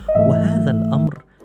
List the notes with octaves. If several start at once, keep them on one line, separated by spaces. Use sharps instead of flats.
D#5
G#2 E3 A3 E5